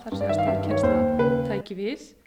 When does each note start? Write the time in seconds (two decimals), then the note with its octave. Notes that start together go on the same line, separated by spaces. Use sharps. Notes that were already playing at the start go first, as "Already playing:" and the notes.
0.12 G2
0.21 D5
0.29 D#3 E5
0.39 F5
0.47 G2 E5
0.64 D#3
0.71 C#5
0.83 D#2 C5
1.01 D#2
1.19 C#3 B4